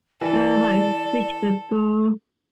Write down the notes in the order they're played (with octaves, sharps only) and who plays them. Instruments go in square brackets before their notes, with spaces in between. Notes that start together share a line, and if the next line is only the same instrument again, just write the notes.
[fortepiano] E3 [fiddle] A4 [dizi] D5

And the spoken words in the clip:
eh, være sviktet og